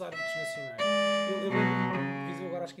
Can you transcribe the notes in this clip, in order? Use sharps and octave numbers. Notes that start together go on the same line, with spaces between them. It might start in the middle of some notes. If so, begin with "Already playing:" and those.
E5
G#3 D5
B2 F#3
C#3